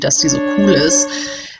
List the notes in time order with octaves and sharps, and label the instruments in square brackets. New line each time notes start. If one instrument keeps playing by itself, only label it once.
[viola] D4 C#5